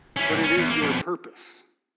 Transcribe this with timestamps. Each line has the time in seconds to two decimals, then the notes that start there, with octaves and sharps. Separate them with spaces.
0.16 C#4 E4
0.29 C#2 G#2
0.43 C#4
0.58 E2
0.70 A#3
0.82 F2 B2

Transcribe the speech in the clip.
but it is your purpose.